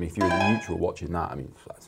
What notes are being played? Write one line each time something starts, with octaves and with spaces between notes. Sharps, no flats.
E4
G5
G#5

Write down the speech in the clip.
I mean, if you're the neutral watching that, I mean,